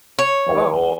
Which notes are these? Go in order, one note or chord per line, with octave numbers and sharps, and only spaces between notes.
C#5